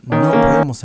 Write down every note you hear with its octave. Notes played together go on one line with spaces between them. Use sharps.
D#3 C#4
A#3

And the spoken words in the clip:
no podemos